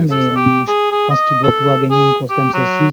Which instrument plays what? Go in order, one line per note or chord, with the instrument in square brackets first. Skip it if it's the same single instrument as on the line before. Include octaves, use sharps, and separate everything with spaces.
[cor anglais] A4
G4
G#4
G#4
D#5
A4
G#4
G4
F#3